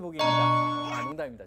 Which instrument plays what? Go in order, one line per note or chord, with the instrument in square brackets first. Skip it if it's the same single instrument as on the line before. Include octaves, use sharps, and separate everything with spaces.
[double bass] B2 D4 [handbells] D#5 A#5 [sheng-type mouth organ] C#6